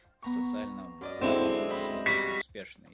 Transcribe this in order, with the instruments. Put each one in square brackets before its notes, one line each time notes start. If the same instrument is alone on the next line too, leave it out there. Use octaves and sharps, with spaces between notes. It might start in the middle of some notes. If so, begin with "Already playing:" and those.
[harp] B3 A#5 C#6
F#2 D5 D#5
[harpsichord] D3 G#3 [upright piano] C4 E4
[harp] C5 D#5 B5
[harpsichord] G3 F#4 [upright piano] B6